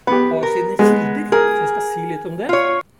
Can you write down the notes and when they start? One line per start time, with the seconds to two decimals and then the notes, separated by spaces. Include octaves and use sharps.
0.07 B3 G4 B4
0.43 A#4
0.79 G#3 B3
1.32 G#4 A#4
2.49 F4 C#5